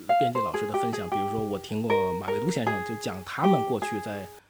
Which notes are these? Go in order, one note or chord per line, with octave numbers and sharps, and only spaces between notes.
F5
C5
G#4
G4
G#4
G4
A#4
A#4
G#4
G4
G#4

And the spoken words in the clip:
编辑老师的分享，比如说我听过马未都先生就讲他们过去在